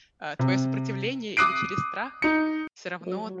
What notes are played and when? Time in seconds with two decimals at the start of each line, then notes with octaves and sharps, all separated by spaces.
0.39 C3
1.37 D6 D#6 F#6 C7 D7
2.22 D#4 C#7